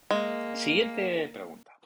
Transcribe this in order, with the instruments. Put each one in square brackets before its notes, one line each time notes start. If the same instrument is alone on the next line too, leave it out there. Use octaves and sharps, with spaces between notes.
[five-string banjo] G#3 [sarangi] A#3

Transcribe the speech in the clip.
Siguiente pregunta.